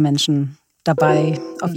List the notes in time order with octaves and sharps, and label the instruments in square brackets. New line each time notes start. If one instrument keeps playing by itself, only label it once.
[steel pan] B4
C5
F#4
E4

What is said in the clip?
Menschen dabei auf mhm.